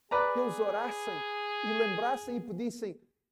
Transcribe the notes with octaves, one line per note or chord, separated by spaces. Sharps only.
G#4 B4 D5 A#5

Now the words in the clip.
a que eles orassem e lembrassem e pedissem: